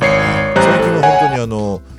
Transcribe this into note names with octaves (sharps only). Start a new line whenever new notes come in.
G#1 C#5 C7 C#7
A1 G3 C5 A#5 F#6
A4
C#5 F#5 G#5